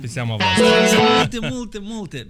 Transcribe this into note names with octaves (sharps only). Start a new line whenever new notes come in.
F#3 A#5
A3 B4
A2 A4 F#5